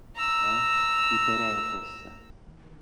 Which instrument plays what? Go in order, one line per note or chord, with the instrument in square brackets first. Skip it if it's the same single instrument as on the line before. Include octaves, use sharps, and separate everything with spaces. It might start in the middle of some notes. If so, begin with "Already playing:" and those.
[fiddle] A#5 E6